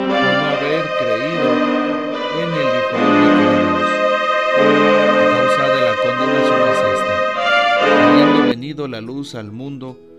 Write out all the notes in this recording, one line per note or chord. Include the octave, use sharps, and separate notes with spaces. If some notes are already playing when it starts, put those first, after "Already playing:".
Already playing: G3 C4
D5 F5
C5 D#5
D#3 B3 D4
B4 D5
C5 D#5
F3 G#3 B3 D4 C5 D#5
C5 D#5
D3 G#3 B3 D4
D3 G3 C4 C5 D#5
C5 D#5
D5 F5
D3 G#3 B3 D4 C5 D#5
B4 D5